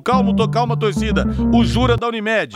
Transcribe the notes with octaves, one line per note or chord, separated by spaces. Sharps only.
D2 G3
D3
D3
C2 A3
G3
C2 A3
A#3
A#2
A#2